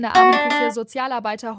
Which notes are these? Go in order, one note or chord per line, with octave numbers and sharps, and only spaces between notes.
F#4
D4
D4